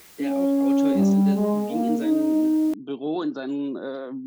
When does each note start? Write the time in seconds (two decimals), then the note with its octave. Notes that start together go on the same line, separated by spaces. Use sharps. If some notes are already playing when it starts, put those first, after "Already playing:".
0.21 C#4
0.95 G3
1.34 G#3
1.69 A#3
2.01 D#4